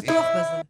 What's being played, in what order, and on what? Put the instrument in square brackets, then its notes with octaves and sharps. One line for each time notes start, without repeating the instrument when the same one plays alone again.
[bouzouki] E4